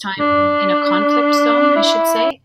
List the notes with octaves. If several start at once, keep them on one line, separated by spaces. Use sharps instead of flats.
D4
E4